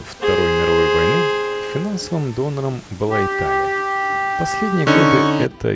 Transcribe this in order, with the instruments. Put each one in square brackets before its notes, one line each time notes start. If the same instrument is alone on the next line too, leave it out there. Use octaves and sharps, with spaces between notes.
[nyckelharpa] G#4 C5
[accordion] G4
[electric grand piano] D3 C#4 D#4 [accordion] C#6